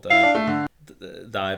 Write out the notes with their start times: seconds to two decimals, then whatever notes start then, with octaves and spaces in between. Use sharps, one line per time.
0.10 E4 F5
0.23 D4
0.35 A3
0.47 D3